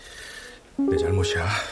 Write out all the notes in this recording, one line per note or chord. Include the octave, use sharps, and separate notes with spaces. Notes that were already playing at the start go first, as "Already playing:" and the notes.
C#4
G4
G#4